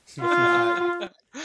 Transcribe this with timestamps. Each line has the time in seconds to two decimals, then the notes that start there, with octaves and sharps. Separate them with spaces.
0.21 F4